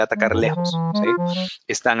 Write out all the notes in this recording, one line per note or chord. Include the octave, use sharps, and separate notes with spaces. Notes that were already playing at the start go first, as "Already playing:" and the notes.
G#3
F#2
D#3
F3
E3
G#3
F4
F3
F#3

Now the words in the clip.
a atacar lejos. ¿sí? Están